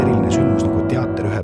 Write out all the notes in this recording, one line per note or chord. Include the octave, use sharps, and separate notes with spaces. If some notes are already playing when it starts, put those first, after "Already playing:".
Already playing: G#1 F#2 E3 A#3 C#4 F#4
E4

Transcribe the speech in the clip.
eriline sündmus nagu Teater ühe